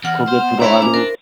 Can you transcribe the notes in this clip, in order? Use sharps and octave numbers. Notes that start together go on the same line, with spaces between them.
E2 F#5 F6
C5
B3
G2 C4 E4 C#5 A#5
C#4 D6
D4 A#4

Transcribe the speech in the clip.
거기에 들어가는